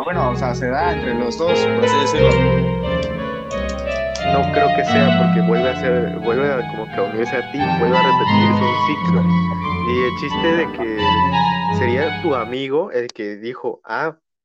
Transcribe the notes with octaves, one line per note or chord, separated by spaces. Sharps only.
C2 C3 F3 G#3 F#4 G#4
D#2 D#3 F#3 A3 G#4 A#4
A2 F#3 A3 C4 G#4 A#4
A4 B4
C2 C3 F3 A#4 C5
D#2 C#3 E3 A3 C5 D5
B4 C#5
C2 A#2 G3 C4 C#5 D#5
D5 E5
F2 D3 F#3 D#5 F5
D#5 F5
G#2 F3 A#3 E5 F#5
F2 D3 F3 E5 F#5
F#2 D#3 G#3 F#5 G#5
F#5 G#5
A#2 G3 B3 F5 G5
F#5 G#5
F2 C3 D#3 G3 G5 A5
A5 B5
G#2 D#3 G#3 B3 A#5 C6
B5 C#6
F#2 D3 F3
B5 C#6
F2 D3 F#3 A3 C6 D6
B5 C#6
D#2 D3 G3 B3 A5 B5
F2 C#3 F#3 A5 B5
G#5 A#5
G2 E3 G#3
F#5 G#5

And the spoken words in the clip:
Bueno, o sea, se da entre los dos, por así decirlo. no creo que sea porque vuelve a ser, vuelve a como que a unirse a ti, vuelve a repetirse un ciclo. Y el chiste de que sería tu amigo el que dijo, ah,